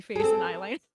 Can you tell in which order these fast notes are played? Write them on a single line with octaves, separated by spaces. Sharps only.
G#4 A4 C4